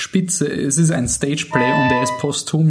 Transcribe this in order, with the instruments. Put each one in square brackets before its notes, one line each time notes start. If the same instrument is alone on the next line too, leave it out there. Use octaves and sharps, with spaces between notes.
[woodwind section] D#5 B5 [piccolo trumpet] A5